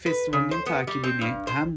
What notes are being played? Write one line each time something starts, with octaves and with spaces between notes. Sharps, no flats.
B4
C#3
C5
B3
G3
C4
G2
C5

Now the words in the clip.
Festivali'nin takibini hem